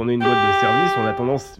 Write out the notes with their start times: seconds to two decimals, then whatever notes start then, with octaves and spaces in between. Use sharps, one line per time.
0.21 G4